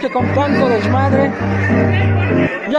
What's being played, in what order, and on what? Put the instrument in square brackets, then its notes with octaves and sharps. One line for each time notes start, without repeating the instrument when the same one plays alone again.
[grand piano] G#1 [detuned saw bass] G2
[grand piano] G#2 D#3 G3 C4
G#2
D#3 G#3
[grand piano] C2 [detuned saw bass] G2
[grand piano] C3 D#3 G3 A#3
D#2
D3 F3 C4 D#4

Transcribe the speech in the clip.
que con tanto desmadre. Ya